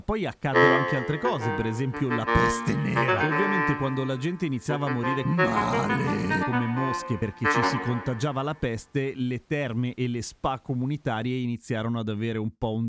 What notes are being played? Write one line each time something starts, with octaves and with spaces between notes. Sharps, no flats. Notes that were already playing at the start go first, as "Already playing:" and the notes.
F2
B2
D#3
D3
D3
A#2
A#2
F#3
D#3
D3
B2
D3
F3
F#3
G#3
A#3
B3
D4
D#4
D4
B3
F3
D3
A#2
F#2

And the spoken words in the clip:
Poi accaddero anche altre cose, per esempio la peste nera. E ovviamente quando la gente iniziava a morire, ma male come mosche perché ci si contagiava la peste, le terme e le spa comunitarie iniziarono ad avere un po' un